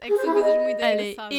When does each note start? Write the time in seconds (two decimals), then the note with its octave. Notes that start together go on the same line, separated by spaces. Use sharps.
0.08 G#4
0.17 C5
0.25 E4
0.33 G#4
0.41 D#5